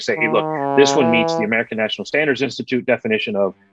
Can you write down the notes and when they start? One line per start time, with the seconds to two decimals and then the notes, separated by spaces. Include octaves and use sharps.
0.16 D#3
0.58 C#3
0.99 E3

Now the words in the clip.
say, hey, look, this one meets the American National Standards Institute definition of